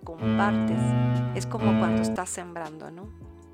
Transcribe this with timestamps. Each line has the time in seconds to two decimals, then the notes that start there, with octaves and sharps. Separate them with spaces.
0.20 A2
0.67 B2
1.59 A2